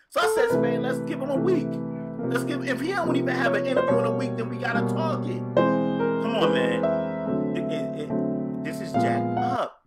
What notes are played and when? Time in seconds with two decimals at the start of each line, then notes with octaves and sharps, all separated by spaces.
0.22 A4
0.37 A#4
0.50 C3 E3 A3 B4
1.35 C3 E3 A3
2.19 C3 F3 A#3
3.03 C3 F3 A#3
3.46 C#5
3.77 C5
3.88 B2 G3 A#3 C#5
4.73 B2 G3 A#3
5.57 E3 G#3 C4 C5
5.99 A#4
6.41 E3 G#3 C4 B4
6.83 E5
7.25 D3 F#3 A3 C4
8.10 D3 F#3 A3 C4
8.94 A#2 F3 G#3 B3 F5
9.37 F#5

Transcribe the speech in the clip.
So I said, Spade, let's give him a week. Let's give if he don't even have an interview in a week, then we gotta talk it. Come on, man. Th- it- it- this is jacked up.